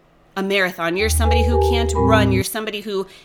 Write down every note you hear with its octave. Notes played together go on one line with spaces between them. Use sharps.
D#2
A4 B4 G#5
G4 A#4 G#5 A5
A2 G3 C4 A#4 G#5 B5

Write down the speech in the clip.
a marathon, you're somebody who can't run, you're somebody who